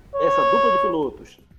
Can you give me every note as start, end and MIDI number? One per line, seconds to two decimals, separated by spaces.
0.16 0.90 73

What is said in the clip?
Essa dupla de pilotos,